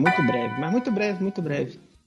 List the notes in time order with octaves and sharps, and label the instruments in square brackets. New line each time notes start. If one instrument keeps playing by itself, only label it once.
[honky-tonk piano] F#5 B5 F#6 A6 B6 D7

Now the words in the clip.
muito breve, mas muito breve, muito breve.